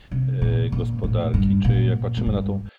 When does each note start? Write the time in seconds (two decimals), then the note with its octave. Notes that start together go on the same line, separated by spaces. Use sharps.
0.11 C3
0.42 A#2
0.72 A#2
1.04 A2
1.34 G2
1.65 A#2
2.17 A2
2.26 G2